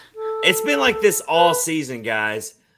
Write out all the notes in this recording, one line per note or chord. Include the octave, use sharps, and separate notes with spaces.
A4
B4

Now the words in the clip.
It's been like this all season, guys.